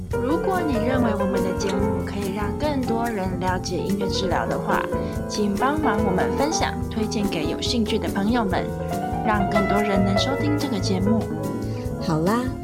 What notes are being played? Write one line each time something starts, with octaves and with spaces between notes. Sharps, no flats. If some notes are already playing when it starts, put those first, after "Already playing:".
G3 A#4
B4
D3
C5
D3 F5
D#5
A#3
D5
G3 C#5
C5
B2
A#4
B2 A#4
A4
C4 G#4
A4
G3
A#2
A#2 G#4
C4
F3 G4
A2
C4
A3
F3 A4
A#2 A#4
B4
A#2 C5
C5
G#3 C#5
F3 C5
A2 B4
A2
A#3
G#3 G#4
E3 A4
B4
E3 A#4
A#4
B3
A4
G3 G4
B2
B2 G#4
C4 G4
E3 G#4
C#3 G#4
C4 A4
A3
F3 A#4
B4
D3 C5
D3 C5
F5
A#3 F#5
G5
F3 F#5
F5
C#3
E5
C#3 F5
A#3 D#5
F#3 E5
A#4
C#3
G#4
C4
A3
G#3 B4
D#3
C#5
D#3
B3
E3 C#5
C#3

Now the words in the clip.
如果你认为我们的节目可以让更多人了解音乐治疗的话，请帮忙我们分享、推荐给有兴趣的朋友们，让更多人能收听这个节目。好啦，